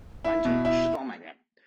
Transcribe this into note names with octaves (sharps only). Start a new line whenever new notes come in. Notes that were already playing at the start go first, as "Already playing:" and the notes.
E4
B2
E4